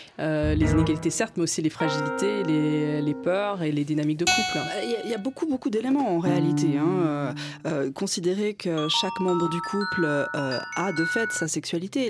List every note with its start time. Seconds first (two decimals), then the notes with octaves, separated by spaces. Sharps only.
0.43 G#1 D#2 G#2
0.62 E3 A#3 D#4 B6
1.80 C4 A#4
4.27 F#4
6.25 D3
8.78 D6
8.94 A#5
9.28 E6
9.40 E6
9.64 A6
9.81 F#6
10.37 B5
10.51 A6
10.72 C#7
10.96 F#6